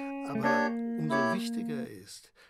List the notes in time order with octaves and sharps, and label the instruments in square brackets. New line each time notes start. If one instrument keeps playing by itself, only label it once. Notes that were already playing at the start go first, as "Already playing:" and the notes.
Already playing: [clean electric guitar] C#4
A3
[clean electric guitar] A#3 [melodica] D4 G4 C#5
[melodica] E4 G4 C#5